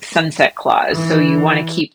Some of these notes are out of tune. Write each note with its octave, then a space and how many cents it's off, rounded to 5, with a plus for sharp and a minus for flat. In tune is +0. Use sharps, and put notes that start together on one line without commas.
E3 -10